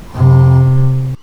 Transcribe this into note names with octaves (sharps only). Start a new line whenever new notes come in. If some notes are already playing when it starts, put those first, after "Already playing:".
C3